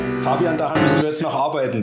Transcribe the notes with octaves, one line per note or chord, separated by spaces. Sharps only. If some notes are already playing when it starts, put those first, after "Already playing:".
Already playing: C2 B2 G3 B3
G2 D3 F3 G#3 C#4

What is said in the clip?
Fabian, daran müssen wir jetzt noch arbeiten.